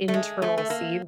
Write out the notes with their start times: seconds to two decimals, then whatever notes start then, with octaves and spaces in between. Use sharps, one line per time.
0.08 A3
0.14 G#3
0.42 A3
0.58 A3
0.70 A#3